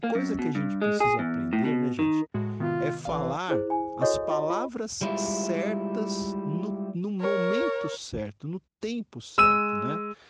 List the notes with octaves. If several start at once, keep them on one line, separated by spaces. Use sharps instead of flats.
A#3
F#2
B2
G2
G#3
G#4
E2
A2
B2
D#3
A2 G#3 F#4
C3 D#3 B3 F4
A1 E3 D5 F5
E4 G#4 C5
G#5
F#4 A4 C#5 D#5 C#6
F4 D#5
F4
G3 G#3 E4 F4
A#4 C#5
G#3 E6 D#7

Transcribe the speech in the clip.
coisa que a gente precisa aprender, né, gente, é falar as palavras certas no, no momento certo, no tempo certo, né?